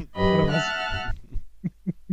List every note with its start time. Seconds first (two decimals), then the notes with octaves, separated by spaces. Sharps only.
0.15 F#2 G4 B4 D#5 B5
0.51 E5 F#5 A5 F6 F#6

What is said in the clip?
Oder was?